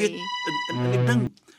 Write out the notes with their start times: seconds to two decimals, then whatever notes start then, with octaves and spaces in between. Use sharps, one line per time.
0.12 B5
0.70 B2